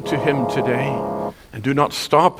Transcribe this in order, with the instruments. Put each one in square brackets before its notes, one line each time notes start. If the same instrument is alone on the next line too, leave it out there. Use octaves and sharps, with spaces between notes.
[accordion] G#2 C#3 E3 F3 G#3 A#3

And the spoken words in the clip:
to Him today. And do not stop